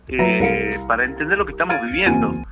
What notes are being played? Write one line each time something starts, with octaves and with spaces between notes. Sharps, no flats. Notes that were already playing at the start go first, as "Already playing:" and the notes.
F#3 B4 E5 A#5 A#6
C2 A#4 F5 C#7
F5 F6 G#6 A6 D7 D#7
F#1 E2 C4 F#4 G#5 D#7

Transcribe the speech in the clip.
eh, para entender lo que estamos viviendo